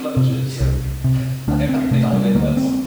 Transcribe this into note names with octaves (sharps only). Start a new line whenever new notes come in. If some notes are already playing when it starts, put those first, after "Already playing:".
Already playing: C4
C3
C2
C3
D2 D4
C4
C3 A3
G3
D2 A#3
C4